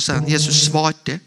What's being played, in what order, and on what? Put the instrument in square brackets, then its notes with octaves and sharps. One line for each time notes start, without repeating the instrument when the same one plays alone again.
[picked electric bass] D3 D#3